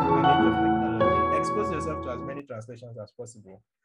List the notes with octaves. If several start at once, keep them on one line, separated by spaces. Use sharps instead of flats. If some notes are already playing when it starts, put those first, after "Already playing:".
Already playing: E2 C#3 E3 A5 E6
C#6
F#5
A2 E3
E2 B2 C#5